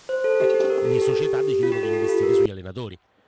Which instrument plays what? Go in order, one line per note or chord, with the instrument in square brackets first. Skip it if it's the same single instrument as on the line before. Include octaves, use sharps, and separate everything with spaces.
[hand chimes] C5
A4
G4
G4
A#4
A4
G4
F4
G4
A4
G4
F4
A#4